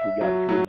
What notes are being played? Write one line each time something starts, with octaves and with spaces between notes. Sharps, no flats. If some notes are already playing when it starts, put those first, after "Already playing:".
Already playing: E5
F#3
F#3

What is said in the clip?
we got through